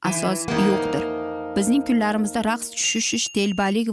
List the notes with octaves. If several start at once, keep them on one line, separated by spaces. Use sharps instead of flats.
E3
F2 E3 A#3 D#4 F#5
F7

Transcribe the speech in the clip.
asos yo'qdir. Bizning kunlarimizda raqs tushish telbalik